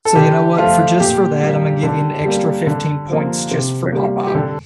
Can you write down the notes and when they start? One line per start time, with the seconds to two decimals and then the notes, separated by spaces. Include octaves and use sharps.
0.05 A4
0.15 D3 G4
0.58 F3 A3 F4
1.00 A#2 G4
1.42 G3 A#3
1.83 D3
2.25 G3 A#3
2.67 D3
3.10 F3 A#3
3.51 C3
3.92 G3 A#3
4.27 G4
4.35 D3 A4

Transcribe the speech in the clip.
So you know what? For just for that, I'm gonna give you an extra 15 points just for Thank. Popeye.